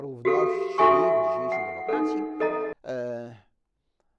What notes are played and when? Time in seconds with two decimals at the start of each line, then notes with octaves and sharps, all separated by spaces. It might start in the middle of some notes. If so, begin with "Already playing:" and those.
0.25 F#4 G4 A4 F5
0.78 E4 F#4 A4 E5 G#5 C#6
1.52 F#5
1.88 D#4 A4
2.40 A4 D#5 A#5